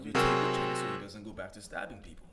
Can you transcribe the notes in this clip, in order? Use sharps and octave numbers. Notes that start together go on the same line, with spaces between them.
C3 F#3 C4 F#4 G#4 A#4